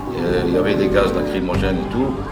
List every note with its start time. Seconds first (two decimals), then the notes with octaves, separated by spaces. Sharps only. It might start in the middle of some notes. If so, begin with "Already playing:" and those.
0.07 B2
0.23 B2
0.38 A3
0.54 D4
0.70 B2
0.85 B2
1.01 A3
1.16 D4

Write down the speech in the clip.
il y avait des gaz lacrymogènes et tout.